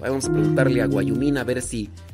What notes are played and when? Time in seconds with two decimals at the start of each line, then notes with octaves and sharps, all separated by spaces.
0.23 D#3 F4
0.56 C#3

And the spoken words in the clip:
vamos a preguntarle a Guayumín a ver si,